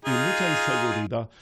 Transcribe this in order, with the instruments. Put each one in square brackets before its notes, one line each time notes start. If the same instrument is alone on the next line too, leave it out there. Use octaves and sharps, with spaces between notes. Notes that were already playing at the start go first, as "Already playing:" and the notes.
[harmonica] D#4 F4 G#4